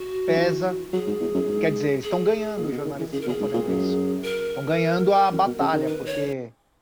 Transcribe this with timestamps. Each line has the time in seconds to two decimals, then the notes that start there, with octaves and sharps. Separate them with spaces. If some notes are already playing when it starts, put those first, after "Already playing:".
Already playing: F#4
0.27 F#3
0.38 E3
0.93 F#3 G#4
1.07 G#2
1.21 E2
1.34 F#2
1.48 G#2
2.03 G#4
2.58 A#2
2.66 C#3
2.72 B2
2.85 D#3
2.99 E3
3.13 C#3 G#4
3.21 A#4
3.27 B2 G#4
3.40 G#2
3.54 A#2
3.67 F#2
4.23 A#4
5.32 F#2
5.46 B2
5.60 C#3
5.73 D#3
5.88 B4
6.06 C#5